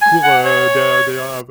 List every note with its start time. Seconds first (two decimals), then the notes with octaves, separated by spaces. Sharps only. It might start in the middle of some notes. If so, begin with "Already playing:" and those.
0.02 G#5
0.23 F#5
0.45 C#5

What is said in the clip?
court euh, d'ailleurs